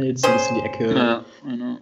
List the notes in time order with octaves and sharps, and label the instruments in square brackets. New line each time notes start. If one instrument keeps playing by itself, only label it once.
[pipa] C#4 G#4 C5